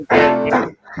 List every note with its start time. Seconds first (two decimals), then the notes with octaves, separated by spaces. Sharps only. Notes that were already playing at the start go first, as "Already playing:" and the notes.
0.13 C3 A3 D4 F4 A4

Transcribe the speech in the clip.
internet.